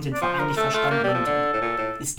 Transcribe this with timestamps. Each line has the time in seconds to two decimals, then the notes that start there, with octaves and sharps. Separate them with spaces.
0.13 D5
0.22 F3 C5
0.33 C5
0.39 A#4
0.57 A3 A4
0.74 A3 F4
0.91 A#3 G4
1.04 G3
1.09 A4
1.15 F3
1.27 D3
1.54 A2
1.62 A#2
1.78 A2